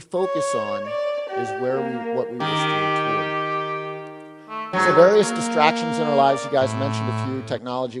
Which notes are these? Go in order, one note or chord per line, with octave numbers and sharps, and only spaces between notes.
C#5
D5
G4
A#3
D#3 G4
A3
G#2 F#3 C#5
A#3
D5
A2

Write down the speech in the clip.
focus on is where we, what we will steer toward. So, various distractions in our lives, you guys mentioned a few. Technology